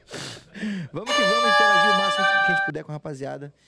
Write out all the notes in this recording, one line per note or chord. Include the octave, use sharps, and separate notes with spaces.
D5
G#5
G5